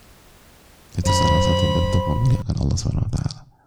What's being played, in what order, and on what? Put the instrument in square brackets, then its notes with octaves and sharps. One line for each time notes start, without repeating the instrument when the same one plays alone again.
[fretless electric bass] F#2 [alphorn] C5 [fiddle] B5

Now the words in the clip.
itu salah satu bentuk memuliakan Allah swt,